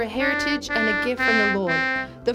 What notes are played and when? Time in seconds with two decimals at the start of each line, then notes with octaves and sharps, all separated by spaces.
0.21 D4
0.70 D4
1.19 C4
1.68 C4